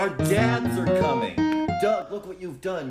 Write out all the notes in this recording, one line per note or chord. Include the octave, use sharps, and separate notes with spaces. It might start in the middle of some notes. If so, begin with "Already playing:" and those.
D#3
B2
A#2
F#3
A#4
D#4
F5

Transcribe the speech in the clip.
Our dads are coming. Doug, look what you've done.